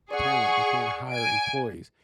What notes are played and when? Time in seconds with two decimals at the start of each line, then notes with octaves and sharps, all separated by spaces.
0.10 G#4 D5 F#5 C#6
1.11 G#5 D7